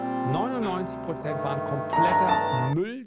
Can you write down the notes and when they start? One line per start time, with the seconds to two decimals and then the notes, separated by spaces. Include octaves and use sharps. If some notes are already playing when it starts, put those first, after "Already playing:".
Already playing: A#2 G3 C4
0.50 D2 C3 G3
1.22 G2 D#3 A3
1.93 G2 D#3 A3 D4 A#5
2.08 A#5
2.29 A5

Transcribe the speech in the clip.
99 Prozent waren kompletter Müll.